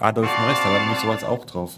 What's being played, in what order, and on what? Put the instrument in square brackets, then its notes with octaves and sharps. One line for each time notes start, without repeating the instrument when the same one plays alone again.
[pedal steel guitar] C4 F#4 [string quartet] D5 F5 A5